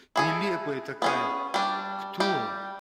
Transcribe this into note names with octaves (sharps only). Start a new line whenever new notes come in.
E4 G#4 A4
B3 C#4 G#4
G3 D4
G3 G4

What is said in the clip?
нелепая такая. Кто